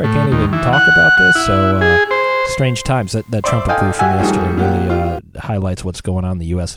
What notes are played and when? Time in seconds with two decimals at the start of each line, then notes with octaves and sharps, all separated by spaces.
0.04 A2
0.32 D#2
0.53 E3
0.73 F#5
1.17 F#5
1.35 E4
1.81 G#4
2.11 C5
3.44 C5 D5 E5
3.68 A4 D#5 F5 G5 G#5
3.99 F#4 G4 E5 F#5 G#5
4.19 G#2 D#3 F3 G3 A3
4.57 A#2 G4 F#5
4.90 F4 G4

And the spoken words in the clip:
I can't even talk about this." So, uh, strange times. That that trumpet brief from yesterday really uh, highlights what's going on in the U.S.